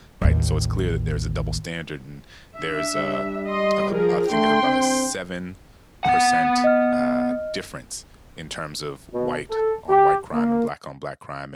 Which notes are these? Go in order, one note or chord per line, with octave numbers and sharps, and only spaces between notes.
A1 D#2
D4 E5
G3
D#5 C6
F3 G#4 A#4
D3 A3 G5 C6
C4
B3 F#5
D#5 F6
B2
A4
G4
A#3